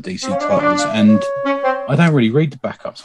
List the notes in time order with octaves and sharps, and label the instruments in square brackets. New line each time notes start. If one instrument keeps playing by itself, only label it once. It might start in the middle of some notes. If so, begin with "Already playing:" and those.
[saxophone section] C4
[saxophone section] C#4 [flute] F5
[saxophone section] D4
[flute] D#5
[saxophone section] C#4
[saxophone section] D4 [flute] D5
[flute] F5
E5
D5
C#5
[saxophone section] C#4
C4